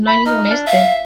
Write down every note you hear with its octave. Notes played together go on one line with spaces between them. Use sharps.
B5
D#4 F6
D4
E5 F5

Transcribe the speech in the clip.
No hay ningún este.